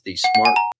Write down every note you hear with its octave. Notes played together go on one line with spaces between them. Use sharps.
F#5
F#5
G#5
A#5